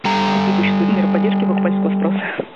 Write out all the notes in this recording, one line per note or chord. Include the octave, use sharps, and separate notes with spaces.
G3 A4 A#5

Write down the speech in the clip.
Какие существуют меры поддержки покупательского спроса?